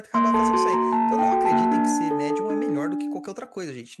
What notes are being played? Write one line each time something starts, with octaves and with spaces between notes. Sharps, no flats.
A#3 C6
A4 A5
F#4 C6
A#3 A#5
A#3 A5
A4
G5
F#4
A5
A#3
D4
D4
A4
A4
D4
D4